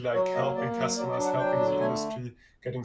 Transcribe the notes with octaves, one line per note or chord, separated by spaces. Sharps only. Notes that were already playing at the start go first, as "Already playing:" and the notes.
F#3 C#5
A#3 D#5
A#3 D5
F#3
F#3 D5
D5
D4
F#5
F#3 G5
D3
A3 G#5